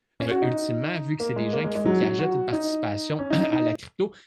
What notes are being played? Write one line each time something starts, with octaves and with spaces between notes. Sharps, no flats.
C#4
F#4
D#4
A#3
G#3
A#3
G#3
G#3
F#3
F#3
F#4
D#4
C#4
D#4
D#4
D#4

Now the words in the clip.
Ben, Ouais. Ultimement, vu que c'est des gens qu'il faut qu'ils achètent une participation à la crypto,